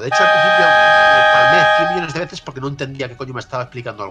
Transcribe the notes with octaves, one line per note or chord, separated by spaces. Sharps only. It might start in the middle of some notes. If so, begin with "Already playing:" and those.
D#5 G5 G#5